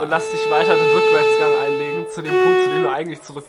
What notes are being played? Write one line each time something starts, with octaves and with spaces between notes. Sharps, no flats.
A4
F#4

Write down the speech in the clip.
und lass dich weiter den Rückwärtsgang einlegen zu dem Punkt, zu dem du eigentlich zurück